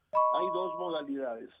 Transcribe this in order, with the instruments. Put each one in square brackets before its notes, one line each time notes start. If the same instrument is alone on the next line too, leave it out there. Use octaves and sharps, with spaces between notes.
[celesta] D#5 B5 C#6